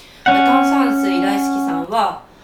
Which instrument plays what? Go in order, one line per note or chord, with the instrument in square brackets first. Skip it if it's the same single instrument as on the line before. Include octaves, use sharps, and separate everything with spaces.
[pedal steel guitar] C#4 F#5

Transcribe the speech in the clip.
じゃあ炭酸水大好きさんは